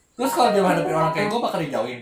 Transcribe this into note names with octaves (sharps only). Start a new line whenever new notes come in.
A#5
D#5
D4
F#4
B5
G#3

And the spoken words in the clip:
Terus kalau dia menghadapi orang kayak gua bakal dijauhin.